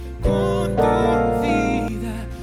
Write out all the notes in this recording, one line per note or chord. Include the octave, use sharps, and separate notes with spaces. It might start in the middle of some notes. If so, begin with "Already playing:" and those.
C#3 G3 G4 B4 D5
A#3 A4 A#4 D5 D#5 F#5
A#3 A4 F5
G#3 D#4 F5